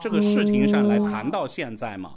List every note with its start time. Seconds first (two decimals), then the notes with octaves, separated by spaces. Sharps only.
0.12 G#3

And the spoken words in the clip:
这个事情上来谈到现在嘛。